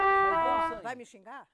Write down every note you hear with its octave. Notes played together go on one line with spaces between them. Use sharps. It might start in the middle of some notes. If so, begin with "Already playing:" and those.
Already playing: G4
E4